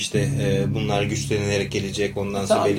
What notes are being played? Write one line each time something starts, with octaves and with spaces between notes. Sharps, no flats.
G#1 C#2 A2 C#3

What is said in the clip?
işte e, bunlar güçlenerek gelecek ondan sonra belli